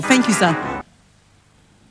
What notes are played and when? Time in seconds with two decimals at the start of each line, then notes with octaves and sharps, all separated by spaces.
0.03 G3 D#4 G#4 B4
0.19 D4 F4
0.32 G4 G#4 A#4 B4 E5 F5
0.46 G#3 C4 D#4 F#4 D5
0.63 C#2 B3 A4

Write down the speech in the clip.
Thank you, sir.